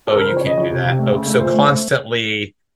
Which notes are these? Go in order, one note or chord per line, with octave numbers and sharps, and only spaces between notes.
A4
C#3 A#4
F3 C5
C#5
C#3 D#5
F3 C#5
C3
C3
A3
C#3
A3
A#2 C5
A3
A3